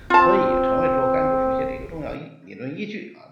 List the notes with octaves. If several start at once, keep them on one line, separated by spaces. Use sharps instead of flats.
C4 F4 A5